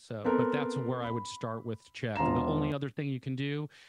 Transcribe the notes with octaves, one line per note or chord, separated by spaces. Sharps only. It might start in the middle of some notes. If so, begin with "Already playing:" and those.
B3 C4 A4 A#4
B5
E1 F4 A#5 E7